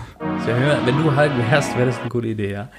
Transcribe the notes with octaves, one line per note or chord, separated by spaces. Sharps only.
F#2 D#3 F#3 A#3 D#4
E4
B2 F#3 B3 E4
C#4
A#2 G#3 B3 C#4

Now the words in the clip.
Wenn du Hulk wärst, wäre das eine gute Idee, ja.